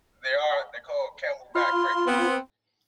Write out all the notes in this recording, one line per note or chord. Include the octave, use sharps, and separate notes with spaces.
F4 B5 C6 F6
B3 C4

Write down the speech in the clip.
they are they're called camelback crickets.